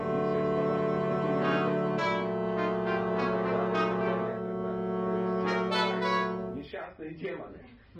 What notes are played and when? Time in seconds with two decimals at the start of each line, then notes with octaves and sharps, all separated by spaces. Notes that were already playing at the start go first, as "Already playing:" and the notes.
Already playing: G2 D3 F#3 A3
1.40 C#4 D#4
1.97 A#2 F#3 A3 D4 E4
2.55 D#4 F4
2.84 F4 G4
3.13 B3 C#4
3.42 C4 D4
3.70 C#4 D#4
4.00 G4 A4
4.29 A#2 F#3 A3
5.44 G#4 A#4
5.72 A4 B4
6.01 B4 C#5